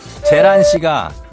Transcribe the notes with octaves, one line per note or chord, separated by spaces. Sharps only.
D5